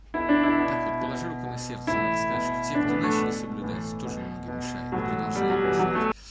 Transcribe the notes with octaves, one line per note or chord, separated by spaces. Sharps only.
B2 E4
D4
E4
B2
B2
B2
A2 E3 E4
B2
A2 E3 D4
B3
A3
B2
A2 E3
B2
B2
A2 E3 F#3
B2 G3
F#3
E3
B2 F#3
A3